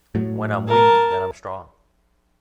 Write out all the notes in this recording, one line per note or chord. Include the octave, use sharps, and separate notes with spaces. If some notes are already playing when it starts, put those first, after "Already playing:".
A2 F#3
A#4 A5